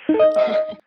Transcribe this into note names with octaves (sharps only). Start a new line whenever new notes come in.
D#4
A4
D#5